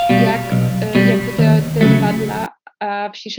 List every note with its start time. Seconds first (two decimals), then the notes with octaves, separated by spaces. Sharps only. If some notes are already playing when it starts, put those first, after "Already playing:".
Already playing: F5
0.09 B2 G3
0.52 B1
0.95 B2 G3
1.38 D#2
1.81 C#3 F#3 A3